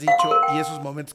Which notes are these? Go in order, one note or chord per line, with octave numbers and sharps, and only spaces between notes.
F5
C6
A#4
G5